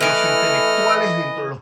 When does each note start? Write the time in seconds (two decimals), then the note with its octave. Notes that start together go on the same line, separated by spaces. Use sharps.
0.01 E3 A3 B4 D#5 F6